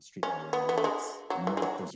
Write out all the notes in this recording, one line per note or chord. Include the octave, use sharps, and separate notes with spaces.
C#4
B3
B3
A3
G#3
F#3
E3
G#3
F#3